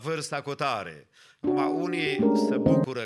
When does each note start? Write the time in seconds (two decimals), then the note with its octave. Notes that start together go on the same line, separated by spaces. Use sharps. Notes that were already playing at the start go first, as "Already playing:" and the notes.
1.44 D4 F#4
2.06 G4
2.19 G#3 A3 C#4 D4 A#4
2.66 D3 E3 C4 C#4 C5 D#5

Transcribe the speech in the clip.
vârsta cu tare. Acum, unii se bucură